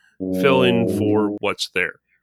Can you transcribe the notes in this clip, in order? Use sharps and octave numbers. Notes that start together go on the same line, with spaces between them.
F#2
G#2